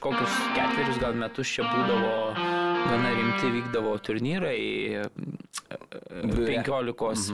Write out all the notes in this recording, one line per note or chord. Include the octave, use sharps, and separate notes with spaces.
A#3
G3
C4
A#3
C3
A#3
A#3
G3
F3
A#3
G3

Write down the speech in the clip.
kokius ketverius gal metus čia būdavo gana rimti vykdavo turnyrai 15